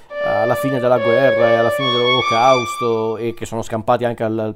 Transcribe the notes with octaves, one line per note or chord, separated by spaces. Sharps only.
D5
C#5
D5
C#6
D6